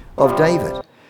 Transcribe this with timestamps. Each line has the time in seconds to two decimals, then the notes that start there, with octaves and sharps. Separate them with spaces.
0.18 C3
0.23 F3
0.28 G3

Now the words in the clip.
of David.